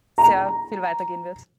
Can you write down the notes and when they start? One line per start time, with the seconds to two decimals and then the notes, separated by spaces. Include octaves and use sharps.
0.18 A#5